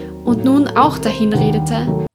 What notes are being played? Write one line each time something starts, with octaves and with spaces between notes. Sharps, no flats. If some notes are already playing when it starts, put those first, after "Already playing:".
Already playing: D#2 D#3 F#3 C4 A#4
A2 F#3 A#3 D#4
A4
C2 C3 D#3 A#4
A#4
C5
D#2 D#3 G3 D4 F#5
D#3 F#3 A3